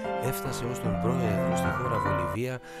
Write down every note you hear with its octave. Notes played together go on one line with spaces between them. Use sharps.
G3 F5
G3
G1
G3
F2 D5
F5
F3
F5
C3 E5
C5
F2
G5
G1 F6
D6
G1 C6
B5
G1 D5